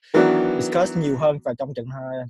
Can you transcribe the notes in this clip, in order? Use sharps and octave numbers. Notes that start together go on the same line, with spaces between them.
D#3 E3 F#3 B3 D4 F#4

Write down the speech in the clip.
discuss nhiều hơn vào trong trận